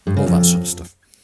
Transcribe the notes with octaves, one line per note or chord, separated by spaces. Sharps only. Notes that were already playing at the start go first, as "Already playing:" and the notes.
G2
C#3
F2